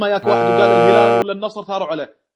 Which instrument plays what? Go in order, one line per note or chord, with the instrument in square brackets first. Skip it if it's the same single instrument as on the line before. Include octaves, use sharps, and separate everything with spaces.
[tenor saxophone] A#2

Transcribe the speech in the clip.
ما ياك واحد وقال الهلال ولا النصر ثاروا عليه.